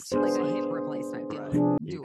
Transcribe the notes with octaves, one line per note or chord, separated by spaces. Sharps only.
B3 D4 G#4 C5
C3 F3 B3 D4 G#4